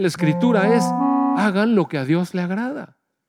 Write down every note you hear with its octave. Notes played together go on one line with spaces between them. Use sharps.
F3
B3
C#4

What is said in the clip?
la escritura es, hagan lo que a Dios le agrada.